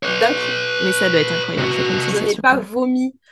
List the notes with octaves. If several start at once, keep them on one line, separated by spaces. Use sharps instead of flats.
B4 C#5
C3 F#4